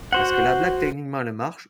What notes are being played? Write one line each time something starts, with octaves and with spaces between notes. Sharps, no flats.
F#4 C5 F#5